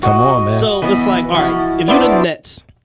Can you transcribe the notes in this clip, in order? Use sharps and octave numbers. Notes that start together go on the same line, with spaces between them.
F#4 D#5
E3 B3 D#5
F3 E4 F#4
B3 D4 C5 D5 E5